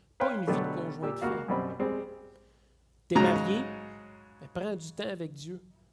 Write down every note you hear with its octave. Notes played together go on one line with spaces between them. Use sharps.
B4 C#5 F5 G5 B5 C6
B2 D3 F#3 G3 A3 B3
A#2 G4 E6
C#2 A#3 F#4 F5
F#2 B2 G3 C4 B5
G3 G#3 C4
G#2 C#3 F#3 A#5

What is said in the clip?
pas une vie de conjoint de fait. Tu es marié, mais prends du temps avec Dieu.